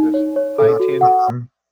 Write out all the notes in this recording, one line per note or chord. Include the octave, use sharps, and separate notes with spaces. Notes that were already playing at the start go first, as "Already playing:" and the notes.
Already playing: D#4
C#5
C#5
A4
F#4
F#5